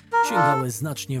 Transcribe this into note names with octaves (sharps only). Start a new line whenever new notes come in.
A#4
D4 F4
A4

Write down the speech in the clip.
sięgały znacznie